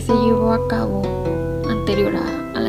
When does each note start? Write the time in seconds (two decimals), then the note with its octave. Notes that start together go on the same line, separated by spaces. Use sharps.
0.09 B3
1.04 F#3
1.25 E3
1.64 C#6
1.93 C5
2.27 E5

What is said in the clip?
se llevó a cabo anterior a, la